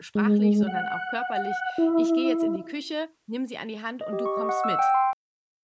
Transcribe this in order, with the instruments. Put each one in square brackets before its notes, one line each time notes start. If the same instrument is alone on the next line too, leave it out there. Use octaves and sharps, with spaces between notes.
[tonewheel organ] G#3
F#5
E4
[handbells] D#5
G4
C#6
D#5
F#5
E6
G5
C6